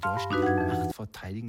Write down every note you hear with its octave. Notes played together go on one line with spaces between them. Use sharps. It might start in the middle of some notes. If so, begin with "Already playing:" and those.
F5 A5 C6 F6
G2
D4 D#4 F#4 B4
F#5 G#6
F2 E3
F#5